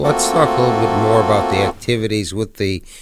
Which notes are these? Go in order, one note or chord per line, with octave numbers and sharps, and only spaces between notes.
A3 A#3 C4 F4 F#4 A4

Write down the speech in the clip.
Let's talk a little bit more about the activities with the